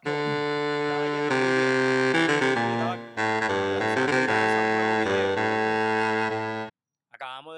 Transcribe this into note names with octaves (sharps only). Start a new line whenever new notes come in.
D3
C3
E3
D3
C3
A#2
A2
A2
G2
A2
C3
D3
C3
A2
G2
A2
A2